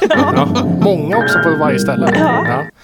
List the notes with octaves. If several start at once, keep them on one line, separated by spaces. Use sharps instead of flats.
G1 A6
F2 D3 A3
G1
F2 D3 A3
C2
A#2 A3
C2 A6
G6
A#2 A3 F6
G6
C2
A#2 G3 A#3
C2
A#2 G3 A#3
A#1 A6
A2 E3 A3 A#6
A6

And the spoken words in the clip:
Ja. Många också på varje ställe. Ja.